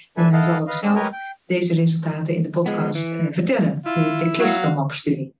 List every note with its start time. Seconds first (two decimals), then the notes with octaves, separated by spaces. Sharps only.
0.17 D4 A4 B4 E5 G#5
0.33 E4 A4 D#5 F5 F#5
0.67 B4 D#5 F5
0.82 C4 D4 E6
0.95 G4 A#4 B4 C#5 D#5 G#5
1.13 G5
2.66 F3 G#3 B3
2.95 E3
3.86 E4 F4
4.40 F#3 F#4 F5